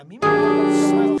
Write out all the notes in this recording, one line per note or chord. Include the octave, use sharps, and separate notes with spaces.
D#3 F#3 A#3 D4 G4 G#4